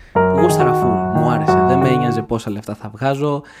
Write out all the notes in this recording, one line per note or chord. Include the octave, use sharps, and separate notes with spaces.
F#2 A#4
G#4
D#3
F#4
F#2
D#3
F#2 F#4
D3 F#4